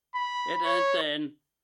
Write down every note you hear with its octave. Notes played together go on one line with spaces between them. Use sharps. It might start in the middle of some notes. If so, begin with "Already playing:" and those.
B5
C#5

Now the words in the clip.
Är det inte en